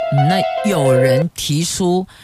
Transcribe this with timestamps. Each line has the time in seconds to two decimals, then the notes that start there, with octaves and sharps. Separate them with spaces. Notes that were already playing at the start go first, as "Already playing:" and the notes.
Already playing: E5 F5
0.18 F#5
0.30 F5
0.43 E5
0.58 C5
0.85 C5
0.95 B4
1.04 C5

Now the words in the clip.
嗯，那有人提出